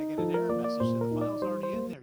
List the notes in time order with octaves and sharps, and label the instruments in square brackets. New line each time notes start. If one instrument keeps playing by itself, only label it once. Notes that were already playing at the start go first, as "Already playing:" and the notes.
Already playing: [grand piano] D#4
[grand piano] F3 [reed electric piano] A4
[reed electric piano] A#4
[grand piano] A#3 [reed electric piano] D5
[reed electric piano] D5
[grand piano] A#2 [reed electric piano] C5
[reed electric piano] A#4
[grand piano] D#4
[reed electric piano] D5
[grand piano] G3 [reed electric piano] C5
[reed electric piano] C5
[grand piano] A#3